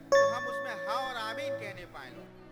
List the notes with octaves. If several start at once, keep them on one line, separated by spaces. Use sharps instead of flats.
C#5 A6